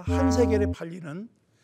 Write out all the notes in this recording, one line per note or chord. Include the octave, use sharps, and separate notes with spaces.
F2